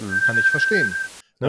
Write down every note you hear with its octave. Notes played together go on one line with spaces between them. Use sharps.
G6